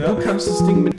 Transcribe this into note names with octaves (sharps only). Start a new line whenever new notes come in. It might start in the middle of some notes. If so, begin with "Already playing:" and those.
B4
F4
G#4
F3
D4